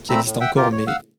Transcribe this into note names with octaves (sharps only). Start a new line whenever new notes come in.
A#2 A3 C4 A#5 B5 E6
A2
E5 F#5 G5
F4 G4 A#4
C#5
F5 F#5 E6